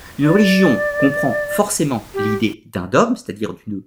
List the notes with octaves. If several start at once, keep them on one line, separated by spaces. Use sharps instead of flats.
D5
G4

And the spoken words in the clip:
une religion comprend forcément l'idée d'un dogme, c'est-à-dire